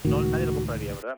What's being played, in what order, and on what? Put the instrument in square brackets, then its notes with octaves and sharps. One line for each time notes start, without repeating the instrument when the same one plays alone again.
[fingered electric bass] C#2 A2 D#3 [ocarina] F#4